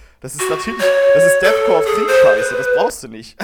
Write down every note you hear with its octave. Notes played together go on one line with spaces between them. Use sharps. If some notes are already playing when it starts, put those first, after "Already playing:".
F#4
C#5
A4
G#4
C5
B4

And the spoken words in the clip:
Das ist natürlich, das ist Deathcore auf Kriegscheiße. Das brauchst du nicht.